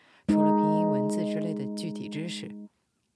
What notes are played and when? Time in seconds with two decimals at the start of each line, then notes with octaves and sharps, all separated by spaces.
0.29 G#3 D#4